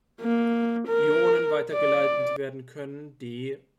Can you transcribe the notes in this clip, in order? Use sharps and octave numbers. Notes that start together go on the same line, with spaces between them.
A#3
A#4
D5